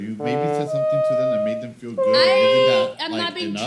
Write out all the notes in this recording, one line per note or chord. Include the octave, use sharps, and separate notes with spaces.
D3
D#5
C5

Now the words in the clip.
You maybe said something to them that made them feel good. I that I'm like, not being enough?